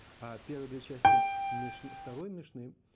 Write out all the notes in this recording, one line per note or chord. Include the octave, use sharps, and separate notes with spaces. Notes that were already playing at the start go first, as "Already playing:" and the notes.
G5